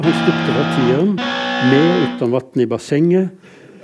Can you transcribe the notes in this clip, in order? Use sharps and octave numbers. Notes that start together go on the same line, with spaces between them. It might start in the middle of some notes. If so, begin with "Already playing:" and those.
E3 A#3
B3 C#5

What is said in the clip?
Han stupte fra tieren, med og uten vann i bassenget,